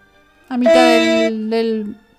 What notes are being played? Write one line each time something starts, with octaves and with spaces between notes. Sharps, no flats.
E4 E5